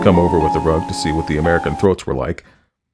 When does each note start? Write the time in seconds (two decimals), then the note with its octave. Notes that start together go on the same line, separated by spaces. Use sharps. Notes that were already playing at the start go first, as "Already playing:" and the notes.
Already playing: F3 G#3 C#4 E4 A5
0.14 A#5
0.41 G#5
1.44 G5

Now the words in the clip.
come over with the rug to see what the American throats were like.